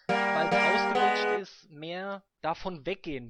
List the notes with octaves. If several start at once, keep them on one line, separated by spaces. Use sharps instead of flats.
G3 A#3
G3 A#3
G#3 B3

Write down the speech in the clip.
weil es ausgelutscht ist, mehr davon weggehen.